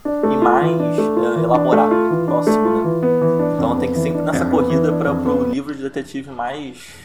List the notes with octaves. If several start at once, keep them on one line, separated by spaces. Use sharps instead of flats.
D4
A3
F4
E3
D4
A3
F4
E3
D4
A3
F4
E3
D4
A3
F4
E3
B3
E3
D4
F2
B3
E3
D4
F2
B3
E3
D4
F2
B3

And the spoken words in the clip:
e mais é, elaborado do que o próximo, né? Então tem que sempre nessa É. corrida para pro livro de detetive mais